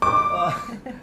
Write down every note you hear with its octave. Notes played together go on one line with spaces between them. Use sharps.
D6